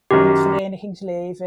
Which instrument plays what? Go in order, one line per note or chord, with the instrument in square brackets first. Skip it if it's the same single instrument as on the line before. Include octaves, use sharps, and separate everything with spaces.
[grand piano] F#2 D#3 F#3 [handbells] G4